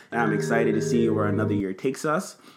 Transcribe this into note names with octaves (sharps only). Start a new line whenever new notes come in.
D#3 G4
G#4
G4
A#3
G#4
G#2 G4
D#3 G#4
G#2 A#4
G#2
A#3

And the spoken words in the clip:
And I'm excited to see where another year takes us.